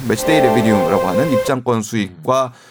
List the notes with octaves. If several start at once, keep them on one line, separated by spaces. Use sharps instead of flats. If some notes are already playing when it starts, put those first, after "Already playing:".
A3 D4 G4 C5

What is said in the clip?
매치데이 레비뉴라고 하는 입장권 수익과